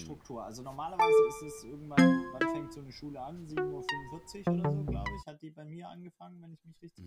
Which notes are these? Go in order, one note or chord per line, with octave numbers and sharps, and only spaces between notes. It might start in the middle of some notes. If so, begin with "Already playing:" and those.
A4 D6
F3 C4 C6 G#6
E4
F#4
A#5
F3
D3
B1
B5